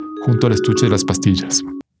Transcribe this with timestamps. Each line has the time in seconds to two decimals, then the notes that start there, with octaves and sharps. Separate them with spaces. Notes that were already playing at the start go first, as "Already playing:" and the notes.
Already playing: D#4
0.17 G#4
0.28 F#4
0.39 F4
0.51 F#4
0.64 D#4
0.76 C#4
0.88 C#4